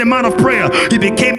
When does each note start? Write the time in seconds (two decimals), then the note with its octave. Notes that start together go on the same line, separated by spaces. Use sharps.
0.06 C5
0.25 F#4
0.46 F4
0.61 C5
0.77 D#4
0.95 A3
1.16 C5